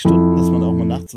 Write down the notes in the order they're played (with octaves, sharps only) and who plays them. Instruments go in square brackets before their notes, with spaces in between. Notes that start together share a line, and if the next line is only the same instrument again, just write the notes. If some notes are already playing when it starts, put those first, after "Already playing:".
[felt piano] F2 E4